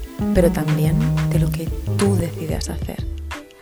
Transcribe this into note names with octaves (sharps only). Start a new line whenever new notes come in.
G#3
F#3
D#3
G#2
G#2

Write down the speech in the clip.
pero también de lo que tú decidas hacer.